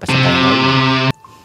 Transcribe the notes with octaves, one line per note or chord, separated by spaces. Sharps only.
C3